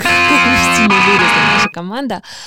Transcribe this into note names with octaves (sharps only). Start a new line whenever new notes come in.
C4 F4
F#2 B3
G#3 A#3